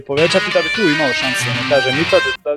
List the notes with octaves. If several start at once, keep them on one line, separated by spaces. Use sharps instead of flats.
E3
G#3
D5
B4
D#4
G3
B2
C3
G5
F#2
C5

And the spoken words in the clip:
povećati da bi tu imao šanse. Ne kažem ni tad da,